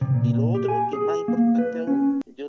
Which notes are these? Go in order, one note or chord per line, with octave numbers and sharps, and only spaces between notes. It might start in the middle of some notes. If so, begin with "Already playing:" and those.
C3
A#2
G4
G#5
G#4
A#3
B4
C#4